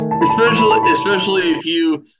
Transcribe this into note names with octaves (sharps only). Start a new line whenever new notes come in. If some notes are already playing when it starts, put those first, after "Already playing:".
Already playing: D#3 A3 G#5
A5
B5
A5
C#6
B5
A5
B5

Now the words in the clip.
Especially mm-hmm. especially if you